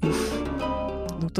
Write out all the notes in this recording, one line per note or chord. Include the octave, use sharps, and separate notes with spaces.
A3 A#3 C#4 F4 F#4 A4
D3 A#3 D4 C#5 D5
F2 C#3
G#2 C4 D#5 B5
G4
F3